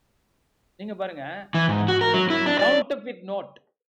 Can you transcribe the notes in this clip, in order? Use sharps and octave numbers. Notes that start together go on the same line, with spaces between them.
E3
G#2
F#4
A#4
F#3
E4
D4
D5